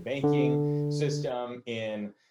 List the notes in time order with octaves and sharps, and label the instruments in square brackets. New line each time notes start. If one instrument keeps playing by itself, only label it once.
[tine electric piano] D3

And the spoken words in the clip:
banking system, in